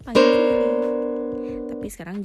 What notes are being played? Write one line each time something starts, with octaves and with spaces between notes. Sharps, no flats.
B3 D4 A#4 C5 C#5